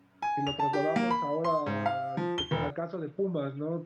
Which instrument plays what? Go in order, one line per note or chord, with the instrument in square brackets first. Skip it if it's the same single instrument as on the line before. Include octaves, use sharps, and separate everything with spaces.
[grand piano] G#5
F7
A5
G4
A#3
B5
C6
G#2
F5
F3
G7
E1